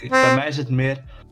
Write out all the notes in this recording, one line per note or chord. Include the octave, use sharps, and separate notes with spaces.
C4